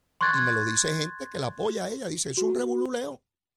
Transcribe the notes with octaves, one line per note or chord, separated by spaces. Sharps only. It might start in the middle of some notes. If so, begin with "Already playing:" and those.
C6 C#6 F#6 G#6 A6
F#4